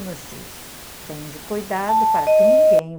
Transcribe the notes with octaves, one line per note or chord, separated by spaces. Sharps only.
A5
D#5